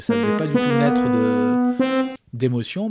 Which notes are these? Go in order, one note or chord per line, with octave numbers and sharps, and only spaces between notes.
A#3
G#3
B3
A#3
B3
C4